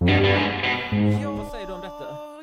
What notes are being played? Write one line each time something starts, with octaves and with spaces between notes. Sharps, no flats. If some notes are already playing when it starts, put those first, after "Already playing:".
F2
G2 B2
B2
G#2
B2
G#2